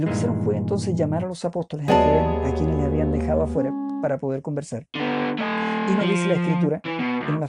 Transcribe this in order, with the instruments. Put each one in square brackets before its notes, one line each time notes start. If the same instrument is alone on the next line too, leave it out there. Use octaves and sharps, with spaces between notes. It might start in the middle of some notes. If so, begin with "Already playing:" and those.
[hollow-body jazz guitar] G2 A#2 D#3 E3 G#3
[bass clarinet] D#2 [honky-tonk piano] F#3 B3 G#4 [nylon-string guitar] G#3 D5 A5
[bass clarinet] C#4
[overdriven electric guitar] D3 B3
A3 D#5
F3
E3
B2
D2